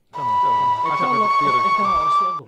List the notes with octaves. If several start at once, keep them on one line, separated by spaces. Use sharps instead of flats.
B5
C#6
D6